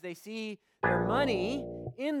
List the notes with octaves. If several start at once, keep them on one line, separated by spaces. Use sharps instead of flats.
A#1 G3 D4 G#4 B4 G#5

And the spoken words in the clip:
they see their money in